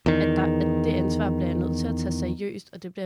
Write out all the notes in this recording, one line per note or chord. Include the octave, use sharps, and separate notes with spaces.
E2 D#3